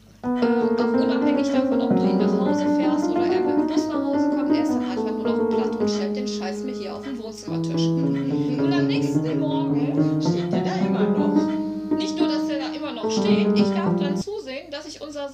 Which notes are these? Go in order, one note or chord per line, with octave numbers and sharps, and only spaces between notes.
B3
A#3
A3
A#3
C4
D4
C#4
C4
A#3
F#3
G3
G#3
G#3
D4
D4
D#4
F4
F4
F#4
D4
D#4
D#4
C#4
D4
D4
D#4
B3
A3
A#3
A3
A3
A3
G#3
E3
E3
C#3
D3
C#3
C#3
D3
D#3
C#3
C#3
D3
D#3
F3
F#3
G3
G#3
D4
D#4
D#4
D#4
A3
G3
G#3
G3
G#3
G3
F3